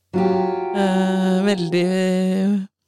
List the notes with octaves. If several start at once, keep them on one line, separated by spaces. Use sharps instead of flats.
F#3 F4 G4